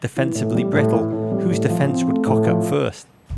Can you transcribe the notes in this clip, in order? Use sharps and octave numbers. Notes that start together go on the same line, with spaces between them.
E3
A2
G3
A2
E3
A2
G3
A2
F3
C4
A3
A2
F3